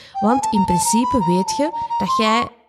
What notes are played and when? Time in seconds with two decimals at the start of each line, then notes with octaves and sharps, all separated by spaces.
0.15 G5
0.28 G#5
0.42 A5
0.54 A#5
0.67 A5
0.85 A#5
1.02 B5
1.20 A#5
1.46 A5
1.72 A#5
1.89 A#5
2.07 C6
2.24 C#6